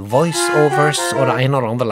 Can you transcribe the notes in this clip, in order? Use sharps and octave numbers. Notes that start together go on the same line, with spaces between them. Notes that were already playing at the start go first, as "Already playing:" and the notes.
A5
F4 G#5 B5
F#4 G4 G5
F4 C5 A#5 G6
E4 A#4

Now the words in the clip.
voiceovers, og det ene og det andre.